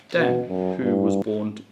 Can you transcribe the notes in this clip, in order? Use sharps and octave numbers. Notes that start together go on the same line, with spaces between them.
B2
F#2
G2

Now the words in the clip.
Dan, who was born